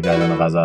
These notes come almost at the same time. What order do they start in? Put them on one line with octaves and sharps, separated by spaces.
B4 F#5 F#4 E4 A4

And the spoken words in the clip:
کردن غذا